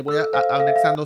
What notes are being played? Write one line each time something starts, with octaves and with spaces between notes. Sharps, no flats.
A4 E6
C5 F5
A4 F5
E5
F5